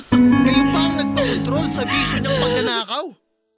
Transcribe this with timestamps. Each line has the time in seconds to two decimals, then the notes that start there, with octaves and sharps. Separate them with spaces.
0.12 G#2 B3
0.32 G#1 C#4
0.45 C4
0.53 G#1 C#4
0.74 G#2
0.94 G#2
1.14 G#1
1.35 G#1
1.56 G#2
1.75 G#2
1.96 G#1
2.16 G#1
2.37 G#2